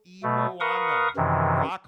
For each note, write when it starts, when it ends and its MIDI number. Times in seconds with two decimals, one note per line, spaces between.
0.23 0.46 47
0.23 0.46 57
0.60 1.08 70
0.60 1.08 71
0.60 1.08 77
0.60 1.08 78
0.60 1.08 85
0.60 1.08 87
1.16 1.62 42
1.16 1.62 48
1.16 1.62 51
1.16 1.62 52